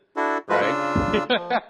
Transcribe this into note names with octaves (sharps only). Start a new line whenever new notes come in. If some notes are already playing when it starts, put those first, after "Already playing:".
D4 E4 F#4 A4
F3 G#3 A3 F4 F#4 B4
C#3 D4 F4 E6
F3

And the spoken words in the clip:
right?